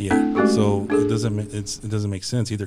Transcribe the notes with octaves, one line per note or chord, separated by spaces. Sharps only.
A3 C4 D4 E4 A4
G#3 A3 C#4 F#4 G4 A4
D4 G#4 A4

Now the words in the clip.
Yeah. So it doesn't it's it doesn't make sense either.